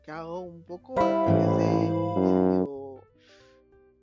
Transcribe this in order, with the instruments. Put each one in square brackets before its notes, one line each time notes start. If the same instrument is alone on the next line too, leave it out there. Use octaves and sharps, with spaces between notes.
[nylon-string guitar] G3 E4 [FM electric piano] C5 F5 B5
[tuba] A1 [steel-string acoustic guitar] G#2 E3
[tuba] F#2